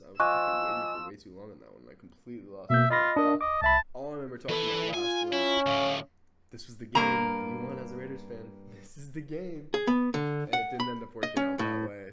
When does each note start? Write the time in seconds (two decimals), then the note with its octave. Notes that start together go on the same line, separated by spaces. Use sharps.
0.20 F3 D#5 G#5 C#6 D6 E6 F#6
2.70 B2 A#3 E5 G6
2.90 F4 D#5 B5 A#6
3.16 D4 A#4 D#5
3.41 D#5 D6
3.62 C2 E5 A5 B5
4.49 E3 A4 B4
4.94 F4 G#5
5.32 C#4 E4
5.66 D2 A2 F5
6.95 G2 A#3 A#5
9.74 G#4
9.87 B3
10.14 D3
10.53 F#5
10.80 B5
11.23 D#5
11.37 C#4
11.59 A2